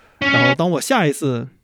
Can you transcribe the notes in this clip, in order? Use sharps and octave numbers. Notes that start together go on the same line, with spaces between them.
C#4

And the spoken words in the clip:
然后当我下一次。